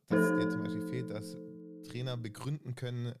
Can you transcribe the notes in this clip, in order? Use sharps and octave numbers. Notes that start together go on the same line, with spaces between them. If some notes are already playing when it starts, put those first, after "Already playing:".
F3 A3 D#4 A4 C5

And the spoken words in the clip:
dass dir zum Beispiel fehlt, dass Trainer begründen können,